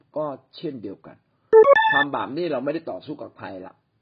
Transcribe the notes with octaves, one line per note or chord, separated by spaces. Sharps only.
A4
C#5
A5